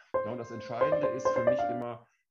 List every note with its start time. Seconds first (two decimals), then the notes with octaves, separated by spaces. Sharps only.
0.14 C5
0.81 C5
0.92 D5
1.03 C5
1.25 C5
1.36 C5
1.47 D5
1.59 F5